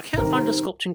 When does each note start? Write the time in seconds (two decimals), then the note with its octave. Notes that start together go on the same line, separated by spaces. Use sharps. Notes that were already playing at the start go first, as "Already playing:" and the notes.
0.18 C3 D#3 G3 C4 A#4
0.38 C5